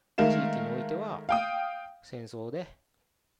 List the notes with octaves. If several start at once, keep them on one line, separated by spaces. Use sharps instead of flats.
D#3 G#3 A3 A#4 F5 E7
F5 G5 D#6